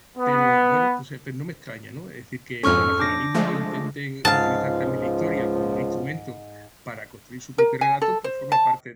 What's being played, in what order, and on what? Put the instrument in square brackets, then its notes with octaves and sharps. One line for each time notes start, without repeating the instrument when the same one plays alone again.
[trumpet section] B3
[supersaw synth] F2 G#2 C#4 [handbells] A4 C#6 F6
[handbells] D4 D6 A#6
[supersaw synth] F3 G#3 A3
[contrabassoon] C#2 [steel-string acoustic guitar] G#2 F5 [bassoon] F3 [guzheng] A5
[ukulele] A#4
G#5
A4
C5
A5